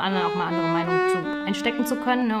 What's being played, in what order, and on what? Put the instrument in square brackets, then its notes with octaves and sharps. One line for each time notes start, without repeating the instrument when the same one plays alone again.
[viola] G#4
E4
F#4
D4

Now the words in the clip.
anderen auch mal andere Meinungen zu einstecken zu können ne?